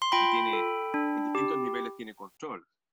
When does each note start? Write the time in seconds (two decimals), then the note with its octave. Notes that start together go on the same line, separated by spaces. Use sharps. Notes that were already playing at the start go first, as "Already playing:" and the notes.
0.02 C6
0.12 F4 G5 B5
0.53 A4
0.94 D4
1.35 G4